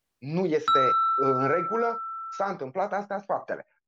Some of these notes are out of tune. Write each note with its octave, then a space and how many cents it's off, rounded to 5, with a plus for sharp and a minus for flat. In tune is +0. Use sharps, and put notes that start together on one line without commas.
E6 +20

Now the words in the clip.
nu este uh, în regulă, s-a întâmplat, astea sunt faptele.